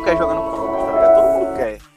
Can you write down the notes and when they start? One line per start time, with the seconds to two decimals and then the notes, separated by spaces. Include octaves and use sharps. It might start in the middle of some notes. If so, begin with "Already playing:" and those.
Already playing: A3 E4 B5 C#6
0.10 C#4
0.28 A3
0.46 C#4 C#6
0.60 F#3 B5
0.73 G5
0.83 F#3 E5
1.00 E4 F#5
1.18 C#4
1.37 F#3